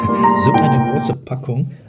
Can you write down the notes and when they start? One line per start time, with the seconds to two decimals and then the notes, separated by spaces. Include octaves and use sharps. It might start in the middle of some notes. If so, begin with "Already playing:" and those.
Already playing: A#2 C6
0.08 G3 A#3
0.23 A#5
0.54 A#2 G5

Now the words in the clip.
so eine große Packung,